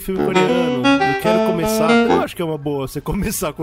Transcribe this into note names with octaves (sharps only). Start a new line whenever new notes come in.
D2
F#3
B3
C#4
G4
A3
A3
A#3
F2